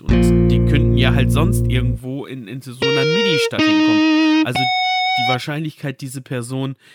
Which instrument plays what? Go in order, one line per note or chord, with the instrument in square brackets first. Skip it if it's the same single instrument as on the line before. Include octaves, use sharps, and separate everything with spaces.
[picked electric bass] A#1 A#2 F3
[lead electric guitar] A#4
D#4
F#5